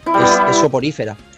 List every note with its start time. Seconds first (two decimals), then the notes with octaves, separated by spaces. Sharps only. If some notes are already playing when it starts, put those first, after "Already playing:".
0.06 E4
0.14 G3
0.22 B3
0.29 E4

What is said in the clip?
Es, es soporífera.